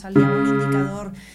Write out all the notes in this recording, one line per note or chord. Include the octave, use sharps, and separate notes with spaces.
C#3